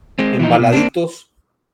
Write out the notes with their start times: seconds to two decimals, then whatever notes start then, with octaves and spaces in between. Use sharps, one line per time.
0.19 G#3 C4
0.39 E3 F3 D#4
0.59 B2
0.73 A#3 C4 D4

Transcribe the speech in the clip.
embaladitos